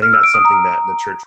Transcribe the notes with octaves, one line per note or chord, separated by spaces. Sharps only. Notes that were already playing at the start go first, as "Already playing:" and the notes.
F6
E6
D7
D#6
A#5